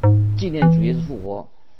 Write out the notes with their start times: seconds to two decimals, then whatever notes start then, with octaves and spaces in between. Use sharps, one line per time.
0.04 G#2
0.62 E3